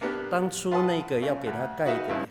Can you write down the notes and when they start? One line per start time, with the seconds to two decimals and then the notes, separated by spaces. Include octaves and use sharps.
0.01 A#3 B3 D4 G4
0.71 F4 B4 F#5 A5 D#6
1.22 C#3
1.46 D2
1.85 D#4 F#4 G#4 B4 E5 F5
2.09 G2 C#3 E4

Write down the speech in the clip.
当初那个要给他盖的、